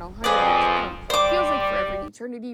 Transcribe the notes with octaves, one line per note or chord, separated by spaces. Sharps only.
F2 G#4 B4 D5
G3 C5 D5 D6